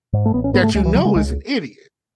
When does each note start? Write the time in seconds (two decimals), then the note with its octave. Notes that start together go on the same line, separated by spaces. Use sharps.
0.13 G#2
0.26 A3
0.34 A1 B3
0.44 C#4
0.54 G#2 B3
0.64 A3
0.75 C#2 G#3
0.85 E3
0.95 C#3 F#3
1.05 G#3
1.16 C#2 G#3